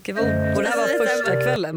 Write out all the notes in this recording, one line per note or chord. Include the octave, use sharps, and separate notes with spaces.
F#2 D3 A3 C5 D#5
A#4 D5
C3 A#4 D5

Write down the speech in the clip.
kan vara ot- Och det här Alltså, var så första kvällen